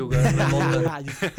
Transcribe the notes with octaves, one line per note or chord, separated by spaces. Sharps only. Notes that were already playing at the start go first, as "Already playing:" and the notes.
Already playing: E3
C#3
E3
E4
B4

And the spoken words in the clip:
Huga. Remontan.